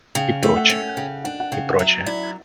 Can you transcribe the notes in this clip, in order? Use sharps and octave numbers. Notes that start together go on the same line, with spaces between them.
C#3 G5
A3 G5
F#5
C#4
C#3 G5
D4 F#5
F#5
C#3 G5
F#5
F#3 E5
E4 D5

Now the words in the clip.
и прочее, и прочее.